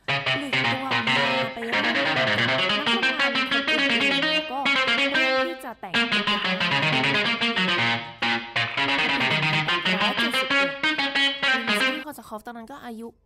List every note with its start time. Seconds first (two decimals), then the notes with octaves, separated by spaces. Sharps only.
0.10 C#3
0.27 C3
0.54 C3
0.65 A#2
0.92 A#2
1.07 C3
1.16 C#3
1.25 C3
1.73 G#2
1.84 A#2
1.95 C#3
2.05 D#3
2.16 C3
2.27 G#2
2.38 A#2
2.48 C3
2.59 F#3
2.70 G#3
2.87 A#3
3.03 C4
3.20 C#4
3.35 C4
3.52 C#4
3.68 D#4
3.79 C#4
3.90 A#3
4.01 C#4
4.11 C#4
4.23 D#4
4.66 C#4
4.76 C4
4.88 A#3
4.98 C#4
5.15 C4
5.95 A#3
6.12 G#3
6.27 G#3
6.45 F#3
6.61 F3
6.71 C#3
6.83 D#3
6.92 C3
7.04 C#3
7.15 G#3
7.26 A#3
7.42 A#3
7.58 F#3
7.69 F3
7.79 A#2
8.23 A#2
8.56 A#2
8.78 C#3
8.89 C#3
8.99 D#3
9.10 C#3
9.21 C3
9.31 D#3
9.43 D#3
9.53 D#3
9.69 F3
9.86 F#3
10.02 G#3
10.19 A#3
10.34 C4
10.51 C#4
10.84 D#4
10.99 C#4
11.16 C#4
11.44 C#4
11.48 C4
11.69 G#3
11.81 C4